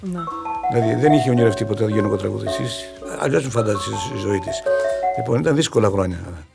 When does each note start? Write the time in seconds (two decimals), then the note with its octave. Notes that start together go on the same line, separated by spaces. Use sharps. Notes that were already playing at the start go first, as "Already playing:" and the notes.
0.18 E6
0.27 E4 B4 C#6
0.45 A5
0.63 F#5
0.82 B4 E5
0.86 E4
1.06 F#5
1.10 E5
1.37 C#4 F#4 C#5
1.91 C#4 F#4 C#5
2.47 C#4 F#4 A4 C#5 E5
3.02 C#4 F#4 A4 C#5
3.56 F#4 A4 C#5 E6
3.75 C#6
3.93 A5
4.11 F#4 A4 C#5
4.30 A5
4.47 E5
4.66 F#4 A4 C#5
4.84 E5
5.03 F#5